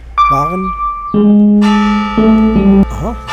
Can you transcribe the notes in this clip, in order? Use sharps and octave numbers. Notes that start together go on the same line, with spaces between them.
D6
G#3
A3
G3